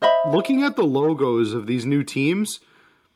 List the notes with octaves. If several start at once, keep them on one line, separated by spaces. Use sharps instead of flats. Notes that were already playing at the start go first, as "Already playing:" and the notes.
C5 D#5 E5 B5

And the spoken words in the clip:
looking at the logos of these new teams,